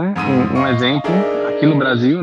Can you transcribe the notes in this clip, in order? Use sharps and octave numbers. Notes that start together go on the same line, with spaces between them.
F2 G#2 D#6 D#7
D#5 F5 C#6
D4 D#4 G#4 A#4 D5 E5